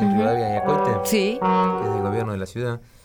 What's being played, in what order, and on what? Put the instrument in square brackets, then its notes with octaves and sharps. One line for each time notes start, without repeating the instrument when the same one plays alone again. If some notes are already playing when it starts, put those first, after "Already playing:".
Already playing: [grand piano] G5
F#5
F#5
C#5
[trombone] G3 [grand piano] B4
[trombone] F#3 [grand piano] A#4
[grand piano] F#4
G4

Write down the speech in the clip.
en Ujú. Rivadavia y Acoite, Sí, que es del gobierno de la ciudad,